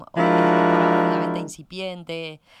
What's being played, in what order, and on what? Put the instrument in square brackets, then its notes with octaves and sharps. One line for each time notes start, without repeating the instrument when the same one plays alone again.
[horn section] F3 G#3 D4 E4 F#4 A#4